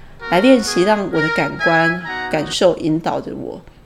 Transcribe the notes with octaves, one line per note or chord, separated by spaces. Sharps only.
B3 F#4 A#4
G#4
A#4
E5 G#5
B3 D#4 F#4 F#5 A#5